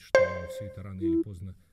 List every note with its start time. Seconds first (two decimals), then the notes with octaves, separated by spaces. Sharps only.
0.15 C5
1.01 E4